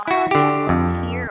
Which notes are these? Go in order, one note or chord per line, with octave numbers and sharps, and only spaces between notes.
E4 F#4
D3 G4
F2